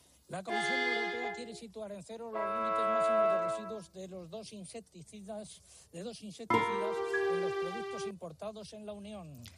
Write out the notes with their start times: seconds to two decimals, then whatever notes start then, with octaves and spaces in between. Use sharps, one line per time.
0.49 F4 G#4
2.34 A2 E4 C#5 E5
6.50 F4 G4 A#4 B5 E6 C7
7.14 G#6